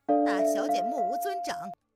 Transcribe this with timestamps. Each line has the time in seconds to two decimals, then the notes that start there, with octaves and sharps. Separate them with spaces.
0.09 D4 A4 D5 F5
0.39 E5
0.69 F5
0.98 F5